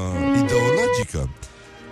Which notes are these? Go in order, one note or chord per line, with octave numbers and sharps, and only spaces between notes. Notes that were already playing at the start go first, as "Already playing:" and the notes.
C#4
B4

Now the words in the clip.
ideologică.